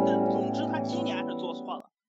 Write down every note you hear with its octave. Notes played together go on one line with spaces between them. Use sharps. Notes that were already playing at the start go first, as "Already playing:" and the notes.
Already playing: A2 G3 B3 C#4
F#4
C#4
A2
E4
E3
B3